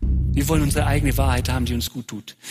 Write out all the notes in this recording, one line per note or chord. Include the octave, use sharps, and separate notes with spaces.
C2 F#2
F2 G#2
G#1
D#2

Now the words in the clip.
Wir wollen unsere eigene Wahrheit haben, die uns gut tut.